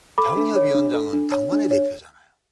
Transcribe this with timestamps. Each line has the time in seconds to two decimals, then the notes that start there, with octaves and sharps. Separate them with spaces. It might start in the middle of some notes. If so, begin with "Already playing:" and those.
0.18 A4 B5 D6
0.37 D4
0.56 C#5
0.75 D4
0.94 A4
1.13 D4
1.32 C#5
1.52 D4
1.71 C#5